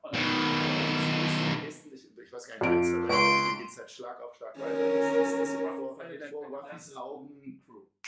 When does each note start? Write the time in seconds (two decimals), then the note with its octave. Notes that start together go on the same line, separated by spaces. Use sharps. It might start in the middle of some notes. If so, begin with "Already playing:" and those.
0.13 B2 D#3
2.61 F2 D7
3.09 C#2 C6 C#6 D7
4.60 C#4 A#4